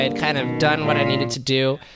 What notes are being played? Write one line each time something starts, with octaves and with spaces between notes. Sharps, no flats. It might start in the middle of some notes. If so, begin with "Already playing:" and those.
Already playing: G2 D3 G3 A#3
F#1 F#2 B2 D#3
G#1 G2 A#2 E3 G#3